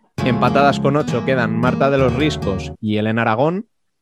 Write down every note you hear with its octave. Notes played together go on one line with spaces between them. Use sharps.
D2 C#3 F3 G#3 A3
A#3
B3
G2 E3 G#3 A#3
B3
A#3
D#2 C#3 F#3
A#3
A3
A#3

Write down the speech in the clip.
Empatadas con ocho quedan Marta de los Riscos y Elena Aragón.